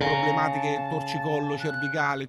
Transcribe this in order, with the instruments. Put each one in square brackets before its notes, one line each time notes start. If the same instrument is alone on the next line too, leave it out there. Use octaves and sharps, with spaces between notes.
[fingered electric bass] C#3 [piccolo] A#5
[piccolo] A5
F#6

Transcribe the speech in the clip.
problematiche torcicollo cervicale.